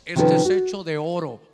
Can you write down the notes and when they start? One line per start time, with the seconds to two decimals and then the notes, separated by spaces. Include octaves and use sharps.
0.16 C3 D#3 F3 C#4 A4 B4
0.45 F#4